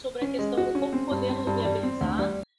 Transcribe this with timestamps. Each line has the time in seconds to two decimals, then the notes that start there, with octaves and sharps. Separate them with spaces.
0.21 C#4
0.39 G#3
0.57 F#4
0.75 C#4
0.93 C4
1.11 G2
1.28 C4
1.47 G2
1.65 G3
1.83 C4
2.01 D2
2.19 G3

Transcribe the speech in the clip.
sobre a questão de como podemos viabilizar